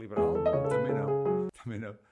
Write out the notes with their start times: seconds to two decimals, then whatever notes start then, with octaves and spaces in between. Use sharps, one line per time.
0.17 E2 G#4
0.35 A4
0.46 D#5
0.53 C#3 C#5
0.64 A4
0.71 B4
0.89 C#3 A4
1.08 G#4
1.25 F#3 G#4